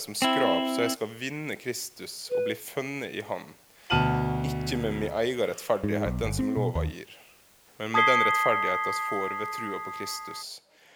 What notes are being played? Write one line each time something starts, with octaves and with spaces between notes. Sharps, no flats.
C4 E4
B4
D2 B2 A5 F6 D#7 F#7
G#2
B1
G1
C4
B2
D#2
A5 D#6 G#6 B6 C7 G7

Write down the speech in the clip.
som skrap, så jeg skal vinne Kristus og bli funnet i Han. Ikke med min egen rettferdighet, den som lova gir, men med den rettferdigheten vi får ved trua på Kristus